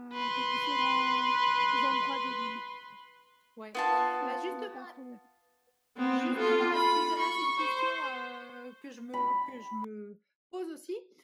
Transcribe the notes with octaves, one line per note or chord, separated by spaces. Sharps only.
B4 C6
B3 F4 A5
B3 C4
F4 A4
B5
C#6
C5
B5